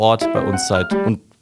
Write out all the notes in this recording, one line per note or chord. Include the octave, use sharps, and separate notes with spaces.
E4
C4
F#5
F6
G3